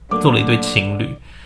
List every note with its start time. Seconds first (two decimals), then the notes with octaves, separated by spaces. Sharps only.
0.11 D3 F#3 A3 A#3 D6